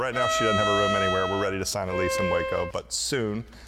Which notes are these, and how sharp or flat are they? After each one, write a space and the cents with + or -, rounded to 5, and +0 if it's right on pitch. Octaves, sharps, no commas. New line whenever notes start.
E5 -40
C5 +15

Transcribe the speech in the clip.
Right now, she doesn't have a room anywhere. We're ready to sign a lease in Waco, but soon